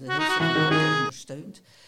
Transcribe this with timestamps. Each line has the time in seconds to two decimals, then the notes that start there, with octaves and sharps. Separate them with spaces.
0.09 F#4
0.19 D#4
0.29 F#4
0.40 E3 F#4
0.55 D#3
0.71 D#3 G#4